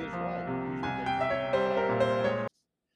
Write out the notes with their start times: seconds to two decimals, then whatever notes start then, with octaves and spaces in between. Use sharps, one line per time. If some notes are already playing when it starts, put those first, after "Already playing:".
Already playing: C2 A#3
0.13 F3
0.47 C3
0.83 C2 G#5
1.06 G5
1.18 C2 E5
1.30 C#5
1.53 G3 C5
1.77 A#4
1.89 A#2
2.00 C5
2.24 G#3 C#5